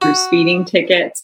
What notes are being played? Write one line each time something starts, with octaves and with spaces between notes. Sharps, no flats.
F#4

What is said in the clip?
through speeding tickets,